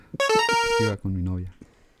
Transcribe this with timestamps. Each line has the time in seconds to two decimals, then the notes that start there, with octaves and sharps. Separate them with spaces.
0.20 C#5
0.29 A4
0.39 A#5
0.49 A#4